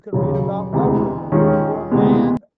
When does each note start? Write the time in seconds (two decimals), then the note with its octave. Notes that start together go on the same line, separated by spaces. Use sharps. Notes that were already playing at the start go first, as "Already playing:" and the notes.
0.13 D#2 C#3 F#3
0.73 E1 D2 C3 E3 G#3
1.32 D#2 D#3 G#3 C#4 F4
1.91 D2 C3 E3 G#3 B3